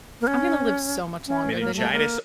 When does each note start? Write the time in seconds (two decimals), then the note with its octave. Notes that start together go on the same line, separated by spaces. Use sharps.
0.21 A#3
0.27 C#4
1.27 C#4
1.59 A#3
1.76 A3
1.92 A#3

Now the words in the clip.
I'm gonna live so much longer than you. meningitis.